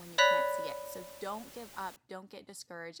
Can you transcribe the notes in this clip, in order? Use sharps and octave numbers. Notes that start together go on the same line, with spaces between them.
C#5 D5 B5 F#6 B6 F7